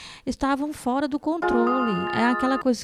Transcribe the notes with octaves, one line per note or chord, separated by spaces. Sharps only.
G#3 F4
C6 D#6
A6